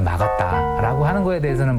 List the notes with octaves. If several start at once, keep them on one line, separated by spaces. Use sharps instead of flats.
C5 D#5 F#5 A5 C#6
D2 A#4 F#5 B5
F4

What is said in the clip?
막았다라고 하는 거에 대해서는